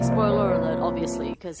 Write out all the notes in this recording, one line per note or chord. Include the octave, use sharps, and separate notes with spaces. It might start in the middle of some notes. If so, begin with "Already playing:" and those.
Already playing: C2 C3 F3 A#3 D5 E5 F5
C5 D5
B4 C#5
B4 C#5